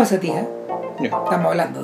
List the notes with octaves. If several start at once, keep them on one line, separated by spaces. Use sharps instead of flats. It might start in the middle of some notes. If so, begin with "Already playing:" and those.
Already playing: D#4
A#1 A#2 F3 A#3 D#4
A#1 A2 F3 A3 F#4
C5
A#5
A#1 A2 F3 A3 A5
D#5
D#5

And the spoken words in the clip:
a esa tía. Estamos hablando